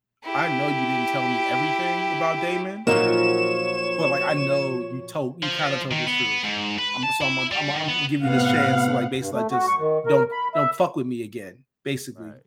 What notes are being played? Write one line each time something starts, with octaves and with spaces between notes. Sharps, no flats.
E4 G4
A#2 F3 F#3 A#3 D#4 C#5 E7
F3
D#3
B3
G#2
B4
A5
E4
G3
D#3
B3
A2 C3 B3 F5 F#5
G2
A3
F#4
C#6
D#3
A#4
B5
E5